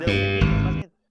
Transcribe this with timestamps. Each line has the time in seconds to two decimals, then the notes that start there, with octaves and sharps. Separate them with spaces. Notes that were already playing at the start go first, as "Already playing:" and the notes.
0.07 G2
0.41 G#1